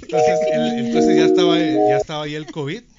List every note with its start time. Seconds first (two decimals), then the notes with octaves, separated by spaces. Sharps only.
0.12 A#4 D#5 F#5
0.52 A#3
0.92 D#4 F#4 A#4 F5
1.33 D#4
1.73 G#4 D#5 F#5